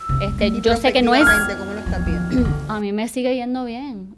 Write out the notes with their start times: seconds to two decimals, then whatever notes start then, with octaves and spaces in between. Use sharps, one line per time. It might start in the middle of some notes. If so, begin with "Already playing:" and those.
Already playing: E6
0.09 C3
0.27 G#3
0.38 A3
0.68 A3
0.98 G#3
1.21 F6
1.27 G#3 G#6
1.86 F3
1.97 E3
2.06 F3
2.38 E3
2.45 D3